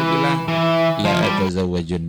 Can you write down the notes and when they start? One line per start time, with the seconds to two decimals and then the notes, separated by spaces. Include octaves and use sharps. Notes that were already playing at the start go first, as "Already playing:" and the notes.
Already playing: E3
0.48 E3
1.05 F3
1.23 G3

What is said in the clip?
bilang la atazawwajun